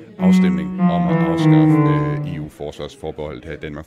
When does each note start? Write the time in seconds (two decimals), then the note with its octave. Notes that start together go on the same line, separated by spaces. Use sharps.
0.18 F#3
0.79 F3
1.09 E3
1.39 D#3
1.69 D3